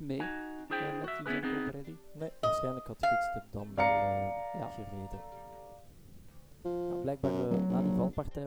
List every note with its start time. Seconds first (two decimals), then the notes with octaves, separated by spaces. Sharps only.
0.19 D#4 F#4 G#5
0.70 D4 E4 G#4 C5 G5
1.04 F#4 E5
1.26 B3 C#4 E4 G#4 B4
1.43 B3 C4 D#4 G#4
2.43 D#5
3.03 F5
3.78 D5 F5 A#5 C#7
6.65 F3
7.23 F#2
7.51 D1 F#3
7.70 A#1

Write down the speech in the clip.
mee, eh, Matthews en Colbrelli. Nee, waarschijnlijk had Quickstep dan wel eh, Ja, gereden. Ja, blijkbaar na die valpartij